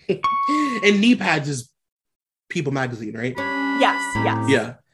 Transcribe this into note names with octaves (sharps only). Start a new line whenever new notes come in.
C#6
G3 C#4 D4 B5
A2 C4 C#4 D#4 G4